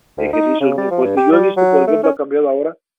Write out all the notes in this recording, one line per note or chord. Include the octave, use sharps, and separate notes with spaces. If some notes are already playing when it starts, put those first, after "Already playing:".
D2
D#4
C#3
G3
F3
G2
G4
G3
F#3
A3
C#4